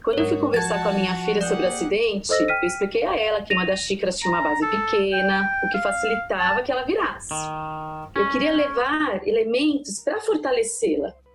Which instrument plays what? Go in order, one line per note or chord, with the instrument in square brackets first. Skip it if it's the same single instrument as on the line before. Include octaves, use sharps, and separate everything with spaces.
[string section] G#2 F#3 F#4 [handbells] A#4 C#5
[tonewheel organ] F3 [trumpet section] F#4 F#5 [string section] A5 [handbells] G#6 A6
[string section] A#3 [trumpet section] G4 G#4 F#5 [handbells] D5
[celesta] A4 C5 D#5 E6 A#6
G5 F6 B6 D#7
F5
A#6 D#7 F7
[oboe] A#5
A4
G5
F5
A5
[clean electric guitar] D#3
C#4